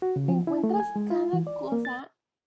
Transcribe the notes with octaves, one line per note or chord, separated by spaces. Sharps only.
F#4
C#3
F3
E4
A3
G#5
G#3
F4
E3
D5
A#3
A6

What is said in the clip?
encuentras cada cosa